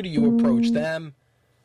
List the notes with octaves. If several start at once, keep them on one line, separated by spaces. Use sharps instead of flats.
A#3